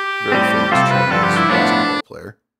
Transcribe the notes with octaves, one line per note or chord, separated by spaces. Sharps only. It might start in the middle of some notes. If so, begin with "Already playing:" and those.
Already playing: G4
A2 G3 C4
C3 G3 C4 F4 A4
B4
G2 D3 F3 A4
G4
E4
A2 F3 B3 D4